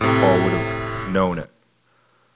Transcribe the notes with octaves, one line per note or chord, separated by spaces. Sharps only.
A2 C3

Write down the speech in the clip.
as Paul would have known it.